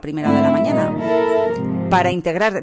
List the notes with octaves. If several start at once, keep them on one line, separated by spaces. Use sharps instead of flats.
G#2 A3 C4 E4
A#2 D#3 G3 D#4
E4 A4 A#4
G#2 C3 F3